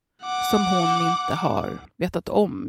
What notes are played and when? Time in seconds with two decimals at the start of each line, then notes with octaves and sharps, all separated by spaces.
0.24 F#5 D6